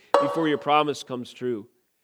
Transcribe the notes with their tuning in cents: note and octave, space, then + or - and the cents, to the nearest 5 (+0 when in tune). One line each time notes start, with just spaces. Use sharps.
C#5 +35